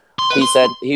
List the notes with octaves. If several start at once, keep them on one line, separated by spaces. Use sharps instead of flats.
C6
B4
C6